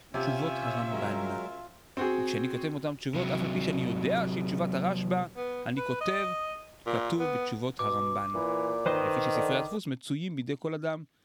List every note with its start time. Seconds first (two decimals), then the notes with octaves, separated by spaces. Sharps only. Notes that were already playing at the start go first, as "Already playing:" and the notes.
0.14 C3 C#4 F4 E5 G#5
0.92 F#3 G#3 A#4
1.97 C4 F#4 G#4
3.14 C3 F#3
5.37 B3
5.77 B4
6.01 D#5
6.86 A#2
7.19 B3
7.79 B2 D6
8.34 A#2 E3
8.86 D#3 B4 C5 D#5
9.34 D3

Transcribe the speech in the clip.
תשובות הרמב"ן. וכשאני כותב אותן תשובות, אף על פי שאני יודע שהיא תשובת הרשב"א, אני כותב, כתוב בתשובות הרמב"ן. לפי שספרי הדפוס מצויים בידי כל אדם,